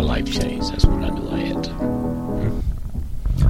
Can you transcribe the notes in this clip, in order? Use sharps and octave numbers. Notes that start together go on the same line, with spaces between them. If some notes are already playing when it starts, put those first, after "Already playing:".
Already playing: G#3 B3
C#3
G#3 B3
G2
E3 G3 C#4
G2
E3 G3 C#4
E2
B2 G#3 B3 D#4
E2
B2 G#3 B3 D#4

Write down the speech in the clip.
life changed. That's when I knew I had something.